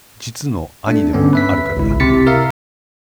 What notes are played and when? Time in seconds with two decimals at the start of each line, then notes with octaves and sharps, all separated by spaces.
0.87 A3 D4
1.13 G2 D3 B3 C#4
1.33 B4 E5 B6
1.77 G#1 C#2 E4
2.00 C3 E4 A6 B6 C#7
2.27 A#4 E5 F5